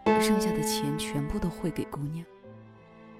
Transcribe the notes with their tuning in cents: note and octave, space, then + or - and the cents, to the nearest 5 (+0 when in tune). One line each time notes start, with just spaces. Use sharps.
A3 -25 A5 -35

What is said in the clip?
剩下的钱全部都汇给姑娘。